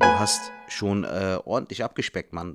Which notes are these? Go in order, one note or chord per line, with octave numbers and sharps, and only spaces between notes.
B4 G#5